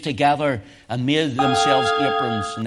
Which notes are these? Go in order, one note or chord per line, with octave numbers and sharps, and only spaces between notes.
A4 F5 G5 D#6 G#6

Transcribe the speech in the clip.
together and made themselves aprons. And